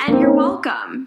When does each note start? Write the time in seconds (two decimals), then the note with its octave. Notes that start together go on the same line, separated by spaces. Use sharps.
0.08 A#3
0.13 C4
0.17 D#4
0.22 C#4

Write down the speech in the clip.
And you're welcome.